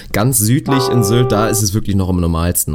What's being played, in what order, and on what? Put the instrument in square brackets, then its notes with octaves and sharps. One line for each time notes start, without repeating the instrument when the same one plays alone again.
[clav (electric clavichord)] C#3 B4 [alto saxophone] G4